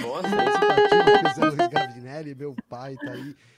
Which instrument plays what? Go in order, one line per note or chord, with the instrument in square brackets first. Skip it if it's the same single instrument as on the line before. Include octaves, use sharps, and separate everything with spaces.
[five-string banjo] G4
G#4
G4
G#4
G4
G#4
G4
G#4
G4
G#4
G4
G#4
G4
G4
D#4
F4
G4